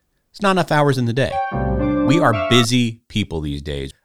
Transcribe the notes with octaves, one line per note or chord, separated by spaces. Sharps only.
C#5 G5
B1 A2 C3 F3 G3
D4 C5 D6
E5 F5 C#6 D6 E6 F6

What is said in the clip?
it's not enough hours in the day. We are busy people these days.